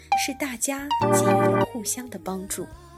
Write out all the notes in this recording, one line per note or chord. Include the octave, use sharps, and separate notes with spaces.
G5
A#5
A#2 G3 D4 G4 A5
G5
A#5